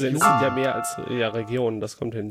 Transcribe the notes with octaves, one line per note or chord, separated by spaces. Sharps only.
F5 A5 C#6 D6 E6 F6